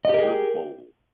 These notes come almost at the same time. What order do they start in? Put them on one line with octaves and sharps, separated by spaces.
D#5 G4 A#4 G#4 G5